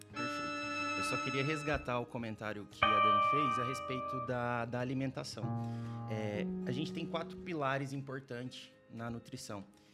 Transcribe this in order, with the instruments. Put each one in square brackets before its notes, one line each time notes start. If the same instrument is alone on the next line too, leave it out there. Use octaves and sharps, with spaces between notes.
[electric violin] D4 E6
[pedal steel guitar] D5 D#5 G5
[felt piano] A#2
F#3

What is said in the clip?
Perfeito. Eu só queria resgatar o comentário que a Dani fez a respeito da, da alimentação. É, a gente tem quatro pilares importantes na nutrição,